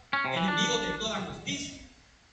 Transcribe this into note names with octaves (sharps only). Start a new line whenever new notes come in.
C#4
C3
E3
D4